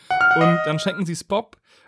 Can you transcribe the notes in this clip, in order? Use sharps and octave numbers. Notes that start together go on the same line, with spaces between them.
F#5
F6
F#5
D#5